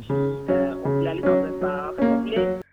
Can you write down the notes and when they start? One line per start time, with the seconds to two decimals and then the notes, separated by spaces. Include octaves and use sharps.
0.10 C#3
0.48 F#3 C#4
0.85 C#3
1.23 F#3 C#4
1.61 F#3
1.98 A#3 C#4
2.36 F#3